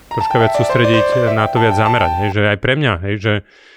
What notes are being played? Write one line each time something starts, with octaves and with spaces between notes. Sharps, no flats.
A#5
A5
G5
E5
D5
C5
D5
C5
D5
D5
E5
G5
A5
G5
A5
G5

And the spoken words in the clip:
troška viac sústrediť, na to viac zamerať, hej, že aj pre mňa, hej, že